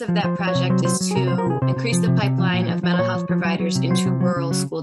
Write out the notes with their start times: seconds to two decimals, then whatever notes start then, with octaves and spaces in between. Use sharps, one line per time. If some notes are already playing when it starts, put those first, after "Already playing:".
0.08 F3
0.24 F3 C5
0.39 F3
0.47 C#5
0.55 C3
0.70 F#3 C5
0.85 F#3 C5
1.01 F#3
1.11 G#4
1.16 C3 A#4
1.27 C5
1.32 F#3
1.38 A#4
1.46 C3 G#4
1.62 C3 C5
1.76 C3
1.92 F3
2.07 C3
2.22 C3
2.38 F3
2.53 A#2
2.68 F3
2.83 F3
2.94 C5
2.99 A#2 C#5
3.14 F3
3.29 F3
3.45 F#3
3.60 F#3
3.75 C3
3.91 F#3 C5
4.06 C3
4.21 F#3
4.36 C#3
4.51 F#3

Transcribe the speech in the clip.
of that project is to increase the pipeline of mental health providers into rural school